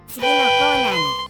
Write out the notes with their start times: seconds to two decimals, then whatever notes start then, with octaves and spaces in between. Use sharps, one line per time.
0.19 B4 G5
0.93 C6